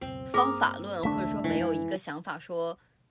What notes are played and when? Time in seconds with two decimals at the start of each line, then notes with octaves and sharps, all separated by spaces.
0.01 C#2 F#2 B2 C4
0.34 G2 A#3 C4 G#4 A#4 D6 D#6
1.03 E1 C#2 D#3 A3 D4 E5
1.44 F#2 E3 F3 G#3